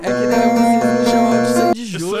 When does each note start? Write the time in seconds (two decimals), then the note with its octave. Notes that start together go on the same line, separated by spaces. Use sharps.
0.07 B2
0.32 A#3
0.56 A#3
0.81 B2
1.06 A#3
1.32 B2
1.56 F4